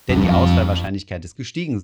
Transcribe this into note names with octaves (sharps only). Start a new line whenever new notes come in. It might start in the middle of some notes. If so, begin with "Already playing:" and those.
F#2
G2
F2